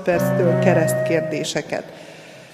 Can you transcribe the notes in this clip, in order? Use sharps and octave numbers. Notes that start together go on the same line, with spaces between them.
C3 F#3 D5
D#5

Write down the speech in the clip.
perctől keresztkérdéseket.